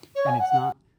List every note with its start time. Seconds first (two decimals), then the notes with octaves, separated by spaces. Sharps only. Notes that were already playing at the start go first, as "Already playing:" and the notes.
0.15 C#5
0.26 G#5
0.39 F#5
0.50 F#5